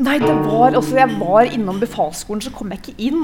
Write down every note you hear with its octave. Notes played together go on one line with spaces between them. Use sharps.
D3 D#3 D#4 F#4